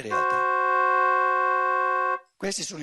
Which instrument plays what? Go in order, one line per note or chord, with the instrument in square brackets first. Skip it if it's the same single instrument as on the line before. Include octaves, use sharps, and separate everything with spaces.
[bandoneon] F#4 C5